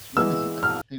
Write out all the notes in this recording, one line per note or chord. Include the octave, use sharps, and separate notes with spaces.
E3 G#3 B3 E6
F6